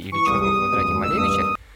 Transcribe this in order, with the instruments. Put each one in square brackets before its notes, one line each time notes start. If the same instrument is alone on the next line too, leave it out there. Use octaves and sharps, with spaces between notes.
[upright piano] E3 [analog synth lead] C#6
[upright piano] C2 [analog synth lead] D#6
[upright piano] G3 [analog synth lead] D#6
[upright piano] B3
F#2
G#1
[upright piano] A1 [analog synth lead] E6
[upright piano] G2 [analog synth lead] D#6
[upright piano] A#3